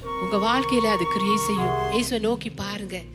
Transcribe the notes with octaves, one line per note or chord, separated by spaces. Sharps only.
A#4 C#6
C3 G#4 F#5 C6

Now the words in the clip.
உங்க வாழ்க்கையில அது கிரியை செய்யும். ஏசுவை நோக்கி பாருங்க.